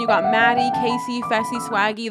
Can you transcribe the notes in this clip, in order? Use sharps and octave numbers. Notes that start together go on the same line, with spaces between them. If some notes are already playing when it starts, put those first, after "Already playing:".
Already playing: D6
E5
F#5
F#5
G5
A5
B5
D6
B5
E6
F#6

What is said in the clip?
You got Maddie, Casey, Fessy, Swaggy.